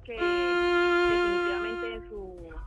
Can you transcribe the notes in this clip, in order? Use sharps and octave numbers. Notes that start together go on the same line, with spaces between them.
F4 F6